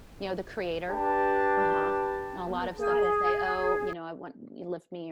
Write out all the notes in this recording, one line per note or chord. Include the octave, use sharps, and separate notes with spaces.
D4 G4 B4 A5
G#4